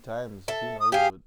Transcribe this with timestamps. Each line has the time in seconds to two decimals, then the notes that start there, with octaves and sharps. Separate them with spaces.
0.48 A4 E5
0.80 D#6
0.92 G4 G#4 F5